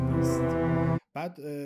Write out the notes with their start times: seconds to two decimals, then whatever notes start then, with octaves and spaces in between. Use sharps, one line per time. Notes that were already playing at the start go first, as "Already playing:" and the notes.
Already playing: E2 C3
0.10 E3